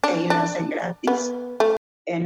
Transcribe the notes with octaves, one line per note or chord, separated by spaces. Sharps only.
D4
D4
B3
A3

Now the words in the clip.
que ahí la hacen gratis. En